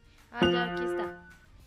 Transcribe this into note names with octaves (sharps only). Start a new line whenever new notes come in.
F3 F#6 F7